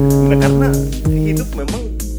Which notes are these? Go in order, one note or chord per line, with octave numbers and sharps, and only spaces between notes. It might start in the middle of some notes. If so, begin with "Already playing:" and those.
Already playing: C#3
D#3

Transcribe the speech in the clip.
Nah, karena hidup memang